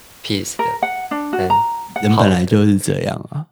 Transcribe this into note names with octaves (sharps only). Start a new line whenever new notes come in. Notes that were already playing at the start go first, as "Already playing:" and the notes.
A#4
F#5
D4
F#4
A#5
F#5